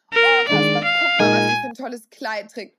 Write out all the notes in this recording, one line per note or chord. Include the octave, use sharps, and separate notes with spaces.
A#4
D#3 G#3 D4 D5
F5
A#2 G#3 D#4 A#4 G#5